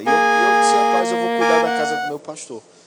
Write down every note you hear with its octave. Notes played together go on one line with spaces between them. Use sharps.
A#3 G#4 G#5
A#4 G#5 D6
F#5